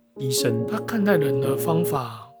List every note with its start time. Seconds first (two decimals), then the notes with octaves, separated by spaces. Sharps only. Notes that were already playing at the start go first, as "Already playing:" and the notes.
0.16 G#3
0.37 C#4
0.59 A#2
0.80 G#4
1.01 G#3
1.22 C#4
1.43 A#2
1.65 G#4